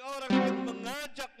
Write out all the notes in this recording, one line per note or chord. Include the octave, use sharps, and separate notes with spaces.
G3 C4 F#4